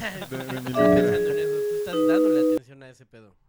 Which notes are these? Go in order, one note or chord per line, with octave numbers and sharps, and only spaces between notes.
F#3 D4 G#4 D5 E5 D6
G#4
D#4 B4